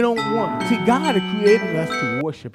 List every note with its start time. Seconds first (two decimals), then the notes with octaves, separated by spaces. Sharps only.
0.16 C#3 A5 E6 B6
0.28 D3
0.39 A2
0.49 B2
0.60 F#3 G6 C#7 G7
1.04 G6 D7 F#7
1.46 G3 G6 B6 D7
1.61 A3
1.75 B3
1.90 B3 E6 G6 C#7